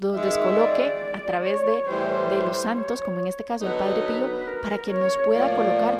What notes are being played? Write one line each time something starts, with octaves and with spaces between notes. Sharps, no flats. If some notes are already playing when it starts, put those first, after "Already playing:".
G#2 D#3 G#3 E5
D5
C#5
A2 E3 G3 C5
C#5
D3 F#3 B3 D#4 B4
B4
A#4
C#5
A2 F3 A#3 D5